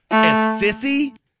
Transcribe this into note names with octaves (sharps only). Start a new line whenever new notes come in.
A3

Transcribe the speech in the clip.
as sissy